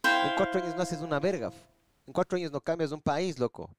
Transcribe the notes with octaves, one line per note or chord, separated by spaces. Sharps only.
E4 C5 F5 G5